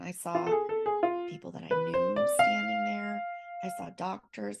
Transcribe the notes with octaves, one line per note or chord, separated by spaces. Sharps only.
F4
A4
G#4
A4
G#4
F4
B4
C5
D5
F5